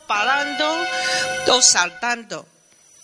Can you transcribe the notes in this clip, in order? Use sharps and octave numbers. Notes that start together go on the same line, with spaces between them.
C5 F#5